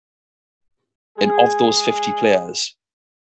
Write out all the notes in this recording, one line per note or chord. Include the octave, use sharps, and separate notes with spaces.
G#3 G#4